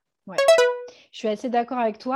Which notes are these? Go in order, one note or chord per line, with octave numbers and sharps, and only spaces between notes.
C#5
E5
B4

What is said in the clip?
Ouais. Je suis assez d'accord avec toi.